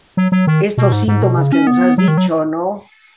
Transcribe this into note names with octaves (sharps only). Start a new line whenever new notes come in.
F#3
F#3
D#3
B2
G#2
G#2
B2
C#3
C#4
B3
F#3
D#3
F#3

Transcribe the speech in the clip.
estos síntomas que nos has dicho, ¿no?